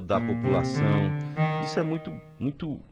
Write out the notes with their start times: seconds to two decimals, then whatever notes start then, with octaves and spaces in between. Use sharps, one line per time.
0.13 A#2
0.44 C3
0.74 D3
1.37 D#3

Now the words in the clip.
da população, isso é muito, muito